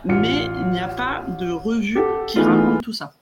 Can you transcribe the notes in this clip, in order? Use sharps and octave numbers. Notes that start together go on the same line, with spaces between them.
A1 F4 C#7
G4 A4 F#5
E3 G#3 A3 B3 D#4 F4